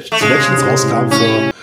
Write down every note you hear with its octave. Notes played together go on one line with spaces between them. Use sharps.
A3
C#3 G#3
C3
C#3
C3
C#3
C3
A2
A2 C#4
C3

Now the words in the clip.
zu Legends rauskam vor